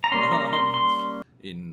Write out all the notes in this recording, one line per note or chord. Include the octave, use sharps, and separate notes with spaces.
A#5
G3 A#3 C#4 C6
A#5
C6
C6